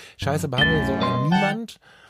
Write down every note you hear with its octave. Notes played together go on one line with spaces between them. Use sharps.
G2 F3
C#2 F#2 A2 C#3 A6 G7
G3 A#3 B4 D#5 C6
D#3 F#3 F#5 G5 A5